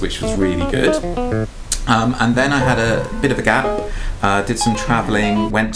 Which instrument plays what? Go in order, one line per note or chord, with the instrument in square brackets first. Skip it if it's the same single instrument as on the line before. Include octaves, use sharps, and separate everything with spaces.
[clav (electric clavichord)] A3
D4
C#4
C3
D#4
F3
B3
A2
[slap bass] C3 G#3 B3
[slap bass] G1 C#2 [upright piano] B4 C5 A5
[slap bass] A1 C3 G#3
A3 B3
[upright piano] G#4 D#5
[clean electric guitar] G#5
C5
D#3
F#2
F5
E4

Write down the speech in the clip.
which was really good. Um, and then I had a bit of a gap, uh, did some travelling, went